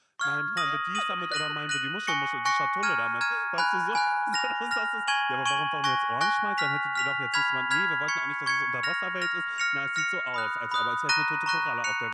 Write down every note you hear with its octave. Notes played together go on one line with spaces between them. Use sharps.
C#6 F6 G#6
D#6 A#6 D#7 F#7
D#6 A#6 D#7 F#7
F#6 A#6 D#7 F#7
F#6 A#6 D#7 F#7
G#5 C#6 F#6 A#6 C#7
G#5 C#6 F#6 A#6 C#7
A#5 F6 G#6 D#7
A#5 F6 G#6 D#7
G#5 B5 F#6
G#5 B5 F#6
F6 A#6 F7
F6 A#6 F7
G#5 C#6 G#6 D#7 F#7
G#5 C#6 G#6 D#7 F#7
G#5 C#6 F#6 A#6
G#5 C#6 F#6 A#6
F6 B6 F7
F6 B6 F7
B5 F6 G#6 B6 F7
B5 F6 G#6 B6 F7
C#6 G#6 C#7
C#6 G#6 C#7
F6 A#6 F7
F6 A#6 F7
F6 A#6 C#7 F7
F6 A#6 C#7 F7
B5 D#6 F#6
B5 D#6 F#6
A#5 C#6 F#6 A#6 D#7
A#5 C#6 F#6 A#6 D#7
F#6 C#7 F7